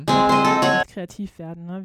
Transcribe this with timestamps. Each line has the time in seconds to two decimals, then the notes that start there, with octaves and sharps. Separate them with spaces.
0.08 G#3 C4
0.29 C5 D#5
0.45 A4
0.62 C#5 F#5